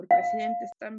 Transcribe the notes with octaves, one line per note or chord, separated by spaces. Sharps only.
F5